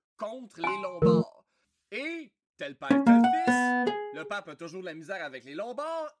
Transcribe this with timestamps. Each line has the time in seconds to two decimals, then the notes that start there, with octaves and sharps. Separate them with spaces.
0.64 G#5 C6
1.02 D#3 F3 A3 A#4
2.91 C#4
3.07 A#3
3.24 F#5
3.48 B3
3.87 G#4